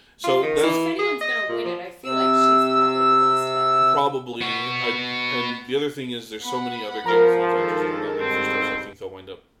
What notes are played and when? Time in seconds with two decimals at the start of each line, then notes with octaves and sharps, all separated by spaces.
0.24 F4
0.43 D#3
0.63 E3
0.99 G#4
1.21 D#5
1.48 A#2
1.65 F3
2.04 C3 E6
4.41 B3 F#4
6.41 B3 F#5 B5
7.06 F3 A#4
7.55 D#3 G#3 A4
8.20 G2 B2 C4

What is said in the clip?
so So that's if anyone's gonna win it, I feel like she's probably the best bet. probably. I, and the other thing is, there's so many other Game of Thrones actors that are nominated for stuff. I think they'll wind up